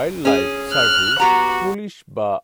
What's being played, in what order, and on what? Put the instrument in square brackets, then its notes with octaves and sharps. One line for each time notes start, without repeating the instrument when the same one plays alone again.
[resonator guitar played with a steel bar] C#4 G#4
[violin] F6 F#6
[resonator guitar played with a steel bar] B3 G4 A#5 [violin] F#4